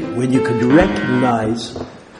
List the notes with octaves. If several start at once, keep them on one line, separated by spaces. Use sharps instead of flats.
C4
A4
G#2